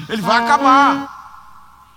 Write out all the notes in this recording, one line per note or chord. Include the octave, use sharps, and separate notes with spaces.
A#3
C#4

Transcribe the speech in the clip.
Ele vai acabar.